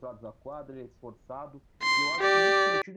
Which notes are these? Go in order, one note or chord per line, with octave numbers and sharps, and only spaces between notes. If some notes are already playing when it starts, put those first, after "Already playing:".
C6
G4 D5